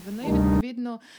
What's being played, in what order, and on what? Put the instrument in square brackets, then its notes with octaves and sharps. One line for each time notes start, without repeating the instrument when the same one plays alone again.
[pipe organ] D2 C3 G3 D4 [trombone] D#3